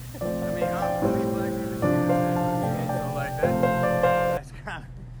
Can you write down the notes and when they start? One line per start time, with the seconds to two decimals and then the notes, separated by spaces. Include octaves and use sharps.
0.21 F3 A3 C4 D5
0.42 D5
0.61 C5 F5
0.82 D5 G5
1.02 A2 G3 C4
1.82 C3 F3 D4 D5
2.09 C5 F5
2.35 F5 A5
2.62 C3 A3 D4 D5 G5
2.89 D5 G5
3.43 C3 F3 A3 C4 C5 F5
3.63 C5 F5
3.83 D5
4.03 C5 F5